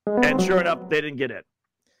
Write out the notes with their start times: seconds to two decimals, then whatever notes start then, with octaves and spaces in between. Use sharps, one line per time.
0.07 G#3
0.17 B3
0.28 C4
0.39 F#3